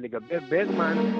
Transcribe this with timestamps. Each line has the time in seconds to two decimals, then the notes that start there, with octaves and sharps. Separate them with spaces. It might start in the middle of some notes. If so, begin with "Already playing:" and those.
0.17 F#4
0.56 G3 A3 A#3 C#4 D#4 A#4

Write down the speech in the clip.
לגבי ברמן,